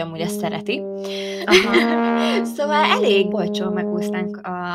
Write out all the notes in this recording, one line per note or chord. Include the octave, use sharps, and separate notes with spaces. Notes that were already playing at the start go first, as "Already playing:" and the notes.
G#3
G3
A#3
G#3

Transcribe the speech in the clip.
amúgy ezt szereti. Aha. szóval elég olcsó megúsztánk a,